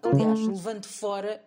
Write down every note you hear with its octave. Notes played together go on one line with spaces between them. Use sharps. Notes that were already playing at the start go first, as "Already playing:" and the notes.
F4
C#3
A3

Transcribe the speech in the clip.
Aliás, Levante fora